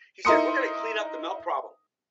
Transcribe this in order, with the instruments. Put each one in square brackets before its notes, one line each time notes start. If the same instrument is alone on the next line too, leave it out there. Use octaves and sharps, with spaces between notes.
[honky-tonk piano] D#4 E4 A#4 C6 D#6 C#7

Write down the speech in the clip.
He said, We're going to clean up the milk problem.